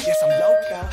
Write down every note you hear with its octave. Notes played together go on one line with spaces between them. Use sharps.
D#5